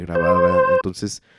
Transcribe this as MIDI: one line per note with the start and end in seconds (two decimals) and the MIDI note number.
0.15 0.81 72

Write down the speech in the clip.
grabada, entonces